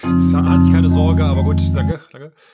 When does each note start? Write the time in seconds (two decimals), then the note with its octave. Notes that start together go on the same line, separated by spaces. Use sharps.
0.03 F2 C#3 F3 C4 D#4
0.46 F2 C#3 F3 C4 D#4
0.89 F2 D#3 G#3
1.32 F2 D#3 G#3
1.75 C#3 G#3